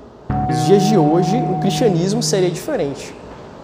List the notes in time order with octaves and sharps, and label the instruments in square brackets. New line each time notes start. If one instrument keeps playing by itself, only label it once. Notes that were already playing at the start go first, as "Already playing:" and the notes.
[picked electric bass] B1 G#2 C#3 [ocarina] F#5
[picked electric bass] D#3